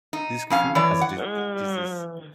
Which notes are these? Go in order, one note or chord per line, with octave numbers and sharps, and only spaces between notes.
D#4
F2 C#4 F5
E3 C#5 D5
F#5